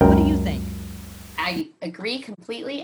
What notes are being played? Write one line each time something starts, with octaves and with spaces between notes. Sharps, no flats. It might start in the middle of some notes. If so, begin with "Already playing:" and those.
C#2 F#2 A#4 G5